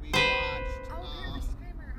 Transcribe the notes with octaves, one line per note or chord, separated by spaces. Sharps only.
B4 C5